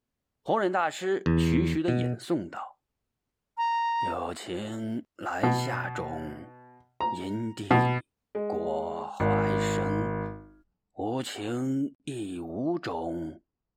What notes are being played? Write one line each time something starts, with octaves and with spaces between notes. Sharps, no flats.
E2
B2
A#5
B2
A#5
B2
G#3
G#1